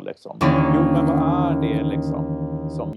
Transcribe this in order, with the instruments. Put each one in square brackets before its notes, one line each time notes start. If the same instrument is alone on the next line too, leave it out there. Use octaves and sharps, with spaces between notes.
[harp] D#2 D3 E3 A#3 C#4 D5